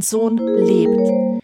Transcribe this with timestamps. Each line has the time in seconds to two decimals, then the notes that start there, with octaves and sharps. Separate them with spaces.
0.16 A#3
0.39 E4 C5
0.47 G#4
0.54 A#4
0.62 A#3
0.70 G#4
0.85 G3 A#4
0.98 C#5
1.09 A#3 C5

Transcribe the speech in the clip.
Sohn lebt.